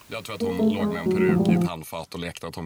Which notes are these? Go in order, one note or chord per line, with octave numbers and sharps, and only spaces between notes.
A#3
A3
G#3
F#3
F#3
F3
G3
F3